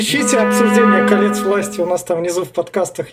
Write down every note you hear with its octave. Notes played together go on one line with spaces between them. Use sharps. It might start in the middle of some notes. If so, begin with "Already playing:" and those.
G#3 B3